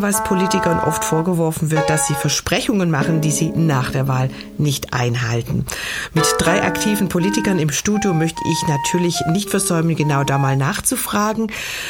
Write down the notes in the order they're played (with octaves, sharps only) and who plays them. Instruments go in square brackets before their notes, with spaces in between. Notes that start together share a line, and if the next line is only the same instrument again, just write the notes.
[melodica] A3
[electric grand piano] A#4 C#5 G#5
[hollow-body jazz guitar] G#3 A3 C#4 D#4
[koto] B3 D5 [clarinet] A4
[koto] E3 E4 [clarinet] D4
[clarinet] D#4
G5
A#5
F5
G4
D#4
G#5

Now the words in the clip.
was Politikern oft vorgeworfen wird, dass sie Versprechungen machen, die sie nach der Wahl nicht einhalten. Mit drei aktiven Politikern im Studio möchte ich natürlich nicht versäumen, genau da mal nachzufragen.